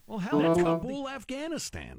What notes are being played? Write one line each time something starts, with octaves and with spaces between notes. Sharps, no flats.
D3
E3
F3
E3